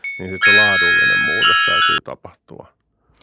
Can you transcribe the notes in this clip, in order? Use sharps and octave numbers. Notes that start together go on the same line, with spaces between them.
C#7
E6 F6 G#6 A#6 C#7 D#7
E6 F6 F7 F#7
F#6